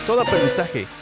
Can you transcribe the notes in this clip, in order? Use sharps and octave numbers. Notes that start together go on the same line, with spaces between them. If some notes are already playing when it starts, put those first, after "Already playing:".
A#5
D5
B4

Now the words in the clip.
todo aprendizaje